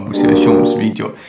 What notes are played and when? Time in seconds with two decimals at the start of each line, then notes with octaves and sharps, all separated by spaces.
0.13 G3 A#3 D4 F#4 A#4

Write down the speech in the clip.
motivationsvideo.